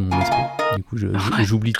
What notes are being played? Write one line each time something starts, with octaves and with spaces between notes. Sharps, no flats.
C#3 A#3 F4 G#5
F5
D#5 G#5
A#4 D#5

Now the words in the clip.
de mon esprit. Du coup, je- je- j'oublie Je tout.